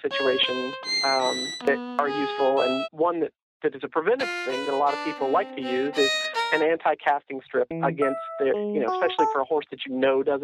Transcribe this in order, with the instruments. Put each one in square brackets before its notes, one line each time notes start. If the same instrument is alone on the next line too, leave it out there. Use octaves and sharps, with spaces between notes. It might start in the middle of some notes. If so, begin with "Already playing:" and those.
[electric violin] C#5
C5
C7
B6
B3
G#4
E5
[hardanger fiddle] F4
B4
D4
C4
C4
D#5
A#4
[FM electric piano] E3
E5
G#3
F#4
A4